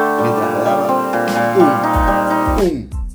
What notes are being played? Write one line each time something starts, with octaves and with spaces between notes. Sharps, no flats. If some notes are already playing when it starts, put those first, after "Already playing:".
Already playing: D3 A3 G4
G3
A#2
G3
C4
A#2
A#2
G3
D#4
G3
D#4